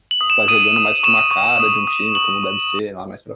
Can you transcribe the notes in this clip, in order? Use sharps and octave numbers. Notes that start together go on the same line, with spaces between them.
F#7
D#6
E7
D#6 D#7
D#6
C#6 E7
C#6
D#6
D#6
C#6 F#7
C#6